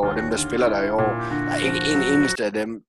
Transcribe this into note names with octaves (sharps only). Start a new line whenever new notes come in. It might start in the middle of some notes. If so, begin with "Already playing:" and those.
D#2 F4
F#4
F4
D3
E4
A#2
G4
D3 F#4
F3
F#3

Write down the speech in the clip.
år, dem, der spiller der i år, der er ikke en eneste af dem,